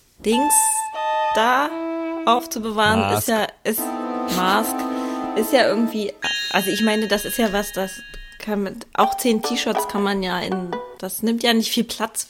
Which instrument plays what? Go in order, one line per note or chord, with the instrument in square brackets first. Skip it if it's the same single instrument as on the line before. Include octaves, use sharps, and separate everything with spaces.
[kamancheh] A5
D#5 A5
E4
[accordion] B3 C4 [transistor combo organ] D#4 E4 A4
[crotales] G#6 A#6 D#7 F7 G7
[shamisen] G5
D3 A4 D5
G#3 G5 B5
D5
F#4
B4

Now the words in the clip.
Dings da aufzubewahren, Mask. ist ja, ist, Mask, ist ja irgendwie, also ich meine, das ist ja was, das kann man, auch zehn T-Shirts kann man ja in, das nimmt ja nicht viel Platz